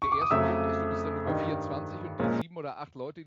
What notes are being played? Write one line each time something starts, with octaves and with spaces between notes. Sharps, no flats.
C#6
D6
D#6
F2 C#3 F#3 A3 E5 E6
G2 D#3 G3
A#2 F3 G#3 C#4